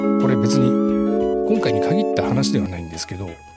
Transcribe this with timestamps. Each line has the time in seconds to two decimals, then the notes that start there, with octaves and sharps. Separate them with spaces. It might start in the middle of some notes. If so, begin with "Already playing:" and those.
Already playing: G#3 C#4 E4 G#4 C#5
0.49 G#3 C#4 E4 G#4 C#5
1.06 C#4 F#4 A4 D5 F5
1.64 C#4 F#4 A4 D5 F5
2.20 G#3 C#4 F4